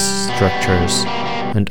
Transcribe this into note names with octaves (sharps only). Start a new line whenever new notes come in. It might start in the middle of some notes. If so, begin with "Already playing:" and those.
Already playing: G3
B2 G3 B3
B2 G3 A#3
A#3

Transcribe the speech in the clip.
structures, and